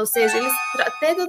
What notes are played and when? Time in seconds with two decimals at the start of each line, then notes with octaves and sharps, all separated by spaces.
0.15 G5
0.21 F#5
0.27 A5
0.34 C#6
0.40 D#6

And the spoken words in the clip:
ou seja, eles tentam